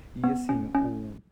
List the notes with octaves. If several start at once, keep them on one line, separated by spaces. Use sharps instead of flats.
B3
C#4
C#4